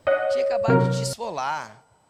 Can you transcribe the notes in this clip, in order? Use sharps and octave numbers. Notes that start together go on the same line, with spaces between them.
C#5 D#5 F#5
C3 F#3 A#4